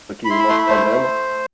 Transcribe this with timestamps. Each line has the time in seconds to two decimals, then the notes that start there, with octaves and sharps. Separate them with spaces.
0.25 B5
0.30 E4 C6
0.39 B5
0.49 A3 C6
0.58 B5
0.67 A3 C5
0.86 A3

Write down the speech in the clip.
aqui o nosso programa.